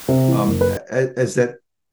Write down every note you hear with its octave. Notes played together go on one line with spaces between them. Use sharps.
C3
E3
F#1
B4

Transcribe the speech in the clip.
um, as, as that